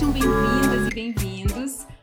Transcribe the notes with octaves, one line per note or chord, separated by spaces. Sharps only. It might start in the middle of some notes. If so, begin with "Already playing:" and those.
C#3 G#3 C#4 F#4 A4 D6 G#6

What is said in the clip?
Sejam bem-vindas e bem-vindos